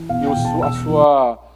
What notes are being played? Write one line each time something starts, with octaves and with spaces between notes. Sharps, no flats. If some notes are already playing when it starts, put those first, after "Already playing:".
Already playing: E3
B2 F5
G5
E1
A5
E1 E6
E3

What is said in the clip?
e o, a sua,